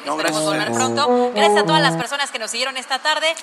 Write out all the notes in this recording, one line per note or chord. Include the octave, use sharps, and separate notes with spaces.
D#3
A#2
B3
G#3
E3